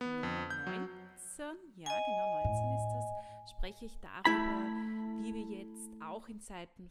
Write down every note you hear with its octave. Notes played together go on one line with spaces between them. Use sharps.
B3
F2
G6
F#3
D#5 G#5
A2
A3 E4 B5